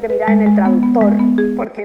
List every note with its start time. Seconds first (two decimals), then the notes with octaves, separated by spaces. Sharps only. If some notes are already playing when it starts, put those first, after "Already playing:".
0.10 B4
0.28 G#3
0.46 G#3
0.65 B3
0.83 B3
1.01 G#3
1.19 B3
1.38 G#4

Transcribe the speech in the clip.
que mirar en el traductor, porque